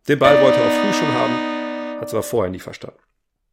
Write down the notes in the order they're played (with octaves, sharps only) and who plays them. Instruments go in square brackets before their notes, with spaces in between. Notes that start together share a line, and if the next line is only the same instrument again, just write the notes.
[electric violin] B3 D#4 [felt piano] D5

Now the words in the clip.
Den Ball wollte er auch früh schon haben, hat es aber vorher nie verstanden.